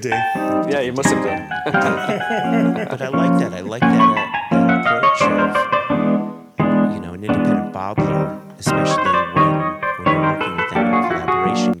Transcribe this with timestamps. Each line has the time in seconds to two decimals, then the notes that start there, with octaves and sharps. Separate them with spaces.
0.12 G5 A5
0.35 G3 C4 D#4
1.05 G3 C4 D#4 G#5 A#5
1.28 G5 A5
1.51 F#5 G#5
1.74 G3 C4 D#4 F5 G5
1.97 E5 F#5
2.20 F#5 G#5
2.43 F3 A#3 C#4
3.13 F3 A#3 C#4
3.82 F3 A#3 C#4 F#5 G#5
4.00 B5 C#6
4.17 A5 B5
4.34 G#5 A#5
4.51 F3 A#3 C#4
4.69 E5 F#5
4.86 D#5 F5
5.03 C#5 D#5
5.21 E3 G#3 B3 D4 C5 D5
5.38 A#4 C5
5.55 C5 D5
5.72 C5 D5
5.90 E3 G#3 B3 D4
6.60 E3 G#3 B3 D4
7.29 E3 G#3 B3 D4
7.98 D#3 G3 C4 D#4
8.67 D#3 G3 C4 D#4 A#4 C5
8.91 C#5
8.98 C5
9.05 B4 C#5
9.13 C5 D5
9.36 D#3 G3 C4 D#4 C#5 D#5
9.60 C#5 D#5
9.83 C5 D5
10.06 D#3 G3 C4 D#4 B4 C#5
10.23 A#4 C5
10.41 A4 B4
10.58 A4 B4
10.75 F#3 A#3 D4 G4 A4
10.93 F#4 G#4
11.04 F4
11.10 E4 F#4
11.28 F#4 G#4
11.45 F#3 A#3 D4